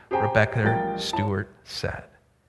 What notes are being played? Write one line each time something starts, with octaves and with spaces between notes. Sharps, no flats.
G4 G#4 C5 G5 G#5 A#5
A1 F3 G3 A#4 G5 A6
E4 C#5 A5